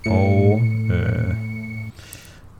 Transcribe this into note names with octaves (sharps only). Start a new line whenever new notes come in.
A2 C#7